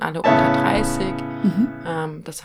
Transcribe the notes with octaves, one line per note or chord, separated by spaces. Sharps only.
A2 C#3 B3 C#5 E5 A5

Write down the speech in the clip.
alle unter 30. Mhm. Ähm, das